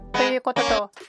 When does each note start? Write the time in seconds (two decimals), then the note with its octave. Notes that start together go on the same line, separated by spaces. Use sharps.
0.14 G#3 B3
0.56 A#3 C#4